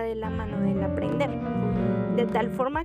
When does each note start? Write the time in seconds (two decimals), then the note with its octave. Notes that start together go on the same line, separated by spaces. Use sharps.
0.24 F2 C4
0.50 C3 E3 G3 C#4
0.65 C#4
0.76 F2 D4
1.02 C3 E3 B3
1.27 E2 A#3
1.41 B3
1.45 A#3
1.54 B2 F#3 B3
1.63 G#3
1.76 F#3
1.79 A#2 G3
2.06 F3 A3
2.31 D#2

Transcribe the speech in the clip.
de la mano del aprender, de tal forma